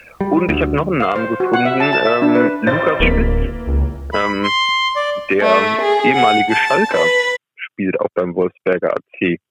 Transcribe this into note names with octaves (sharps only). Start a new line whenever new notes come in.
G3
D2
F5
C5
F#4
F#5
E5
A5
A5
E5
D4
B4
A1 C5 A6
D1 E3 A#3 B6
C#2
B5
C6
D5
A3
G#4
F#5
A5
B4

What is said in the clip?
Und ich habe noch einen Namen gefunden, ähm, Lukas Spitz, ähm, der ehemalige Schalker, spielt auch beim Wolfsberger AC.